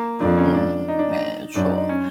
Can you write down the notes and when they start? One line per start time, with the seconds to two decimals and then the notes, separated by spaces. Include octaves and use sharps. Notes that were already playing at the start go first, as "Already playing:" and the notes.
Already playing: A#3
0.20 F2 D4
0.37 C#4
0.54 D4
0.88 D#4
0.99 D4
1.10 D#4
1.55 F#2 D4
1.67 D#4
1.78 D#4
1.89 C#4